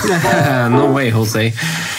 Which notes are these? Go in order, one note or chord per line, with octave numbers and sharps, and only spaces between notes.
F#4 D5 F5 A#5
E4 F#4 G#4 A5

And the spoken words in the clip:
no way, Jose.